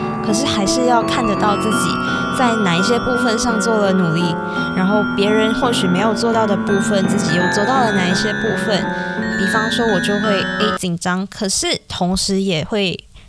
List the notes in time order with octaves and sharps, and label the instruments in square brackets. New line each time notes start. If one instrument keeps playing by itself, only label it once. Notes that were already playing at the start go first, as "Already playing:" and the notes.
Already playing: [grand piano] E1 D2 [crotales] D6
[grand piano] E4
E4
[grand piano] F#1 [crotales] C#6
[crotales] D6
[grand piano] F#2
[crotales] E6
[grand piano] B2 [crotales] F6
[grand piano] F1 [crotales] F#6
[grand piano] B3 [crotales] F#6
[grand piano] G2 [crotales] F6
[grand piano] B3
F#3
G#2
F3
[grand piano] E2 [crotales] F6
[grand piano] B2
[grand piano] F2 [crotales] F#6
[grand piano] F#1
A#1
A2
[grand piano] D#2 [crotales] G6
[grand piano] F1
[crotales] A6
[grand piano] F3 [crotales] G#6
[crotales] G6
[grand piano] C#2
[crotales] F#6
[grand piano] C#2 [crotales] G6
[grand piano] F#3
F3
[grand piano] A2 [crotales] A#6
[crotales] A6
G#6
[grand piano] E2 [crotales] G6
[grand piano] E2 [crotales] F#6
[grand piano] F#3 [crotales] E6
[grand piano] F#3 [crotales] D#6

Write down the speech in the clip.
可是，还是要看得到自己在哪一些部分上做了努力，然后别人或许没有做到的部分，自己又做到了哪一些部分。比方说，我就会诶紧张，可是同时也会。